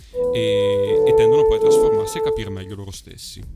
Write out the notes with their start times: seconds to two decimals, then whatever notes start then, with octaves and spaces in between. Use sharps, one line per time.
0.14 A2 E3 B3 B4
0.86 G2 D3 F#3 A4
1.59 D2 C#3 E3 B3 A4